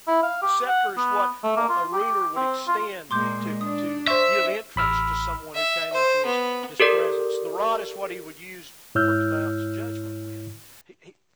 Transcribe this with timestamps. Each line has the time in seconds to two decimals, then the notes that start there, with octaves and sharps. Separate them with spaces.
0.07 E4
0.23 F5
0.42 G4
0.68 F#5
0.97 B3
1.44 A3
1.57 A#3
1.69 F4
1.93 G4
2.36 C4
2.68 F4
3.11 A#2 G#3 A#3 C6 D6 G6
3.61 D4 D#6
4.07 C5 E5 C6 C#6
4.76 A1 B5 E6 F6
5.55 E5
5.93 C5
6.26 B3
6.80 G4 A4 A#4 D5
8.95 G#2 E4 C#5 E6 F6 G6